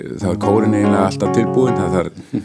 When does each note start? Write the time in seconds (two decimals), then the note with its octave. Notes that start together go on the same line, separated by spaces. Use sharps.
0.21 G#2
0.42 G#3 C#4 F#4
0.63 G#2
0.84 G#3 C#4 F#4
1.05 C#3
1.25 F#3 C#4 F#4
1.47 C#3
1.67 F#3 C#4 F#4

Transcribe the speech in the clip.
þá er kórin eiginlega alltaf tilbúin það þarf